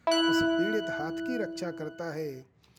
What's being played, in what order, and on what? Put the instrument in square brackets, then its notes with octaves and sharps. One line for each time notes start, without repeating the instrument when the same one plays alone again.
[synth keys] E4 F#6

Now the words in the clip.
उस पीड़ित हाथ की रक्षा करता है